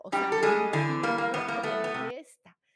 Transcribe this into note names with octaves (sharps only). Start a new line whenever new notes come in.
F#2 G3 G4
A4
G3 G#3 G#4
D3 E3 D4
G3 A#3
A#3
A2 B3
A#3
A3 B3
B3
C3